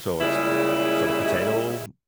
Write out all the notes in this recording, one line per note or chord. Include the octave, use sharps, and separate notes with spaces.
A#2 C#3 G3 G#3 E4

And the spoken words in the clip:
So it's sort of potato